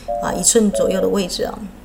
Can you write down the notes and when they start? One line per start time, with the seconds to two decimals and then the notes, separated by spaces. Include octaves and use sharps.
0.08 D5 F5
0.73 C#5 E5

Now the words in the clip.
啊一寸左右的位置哦，